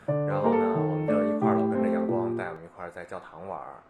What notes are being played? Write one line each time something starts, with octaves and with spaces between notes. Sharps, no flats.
D3 D5
C5
G3 A#3 A#4
A4
D#3
A3 D4
A2 G4
A3 C4
A#2